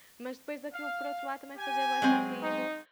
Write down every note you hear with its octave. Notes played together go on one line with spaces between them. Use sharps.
F5
G4 G#5
F#3 G#3 C4
D#4